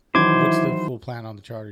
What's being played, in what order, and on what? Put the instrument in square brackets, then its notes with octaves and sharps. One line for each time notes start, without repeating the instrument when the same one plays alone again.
[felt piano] D#3 E3 F#3 [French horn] E4 [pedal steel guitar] C5 [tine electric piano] D6 G#6